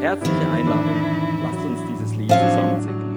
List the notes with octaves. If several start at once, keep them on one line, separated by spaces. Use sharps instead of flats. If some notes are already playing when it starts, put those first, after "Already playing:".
F2 D#3 E3 E4
F3 C4 C#4 F4 C#5 F5